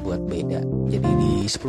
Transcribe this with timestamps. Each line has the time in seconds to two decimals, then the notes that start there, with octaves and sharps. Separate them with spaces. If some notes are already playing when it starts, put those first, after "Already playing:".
Already playing: C2 D4
0.11 F3
0.42 C3
0.73 C2
1.04 D#2 F4